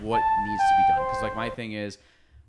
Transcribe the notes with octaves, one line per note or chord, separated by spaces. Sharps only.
A5
G5
C5